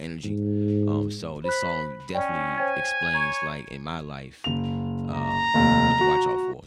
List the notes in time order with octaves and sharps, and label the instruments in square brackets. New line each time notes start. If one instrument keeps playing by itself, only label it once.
[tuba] G#2
[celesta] C5 F#6 [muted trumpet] B5
[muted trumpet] C#4 [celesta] C#5 D5 G5
[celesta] C5 C#5 G5 [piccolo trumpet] G#5
[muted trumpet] C#5 [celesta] A#5 G#6
[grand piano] F#1 F7
[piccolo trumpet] A#5
[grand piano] F1 D#2
F#4